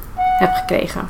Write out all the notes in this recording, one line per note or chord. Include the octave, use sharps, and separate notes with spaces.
F#5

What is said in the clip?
heb gekregen.